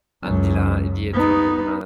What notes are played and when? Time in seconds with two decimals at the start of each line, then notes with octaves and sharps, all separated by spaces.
0.23 C#2 F#2
1.13 B3 D#4